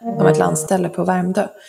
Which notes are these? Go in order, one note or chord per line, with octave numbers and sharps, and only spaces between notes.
A#3
G3
D#3